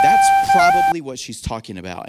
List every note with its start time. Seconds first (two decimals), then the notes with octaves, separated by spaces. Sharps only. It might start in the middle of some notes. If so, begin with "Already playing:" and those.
Already playing: G5
0.49 G5
0.59 F5
0.70 G5